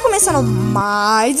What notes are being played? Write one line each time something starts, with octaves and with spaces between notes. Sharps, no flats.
F#4
B2 E4
D#4
B3